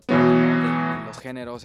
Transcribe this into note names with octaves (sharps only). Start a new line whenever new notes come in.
B2 E3 F#3 B3